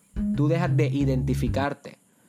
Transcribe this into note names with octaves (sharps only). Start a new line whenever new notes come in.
G#3
C#3
C3
C#2
G2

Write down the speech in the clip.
tú dejas de identificarte